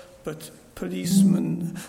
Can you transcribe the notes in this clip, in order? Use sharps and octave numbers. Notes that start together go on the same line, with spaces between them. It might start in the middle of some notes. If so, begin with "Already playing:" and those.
F3
G3
E3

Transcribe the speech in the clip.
but policeman,